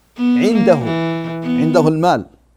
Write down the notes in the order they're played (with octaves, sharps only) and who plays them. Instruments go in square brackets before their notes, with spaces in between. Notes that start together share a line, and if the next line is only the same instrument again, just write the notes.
[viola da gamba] B3
A#3
E3
B3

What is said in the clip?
عنده عنده المال